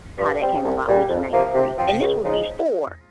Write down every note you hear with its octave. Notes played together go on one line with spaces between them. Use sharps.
G2
G3 C4
C2
A#2 G3
F2
C3 F3 A#3
C3
F3 C4
C#2
C#3 F3 G#3 D#4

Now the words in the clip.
how that came about with Jermaine Dupri. And this was before.